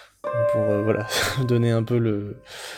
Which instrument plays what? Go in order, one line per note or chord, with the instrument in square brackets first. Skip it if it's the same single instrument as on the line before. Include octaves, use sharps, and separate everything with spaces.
[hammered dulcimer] C5 D5